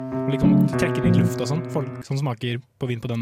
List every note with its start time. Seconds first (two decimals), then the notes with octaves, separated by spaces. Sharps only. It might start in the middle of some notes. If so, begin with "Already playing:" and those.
Already playing: C3
0.12 C3
0.43 C#3 F#3 A3 D4
0.73 B2
1.03 A2 F3 A#3